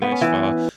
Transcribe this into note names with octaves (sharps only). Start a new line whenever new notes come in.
B3
C#4
E3